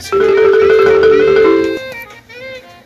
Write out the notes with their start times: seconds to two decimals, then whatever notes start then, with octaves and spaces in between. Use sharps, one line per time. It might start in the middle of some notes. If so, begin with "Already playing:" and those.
0.12 G4
0.20 A4
0.28 G4
0.37 A4
0.45 G4
0.53 A4
0.61 G4
0.70 A4
0.79 G4
0.86 A4
0.95 G4
1.03 A4
1.11 G4
1.19 A4
1.28 G4
1.36 A4
1.44 E4 G4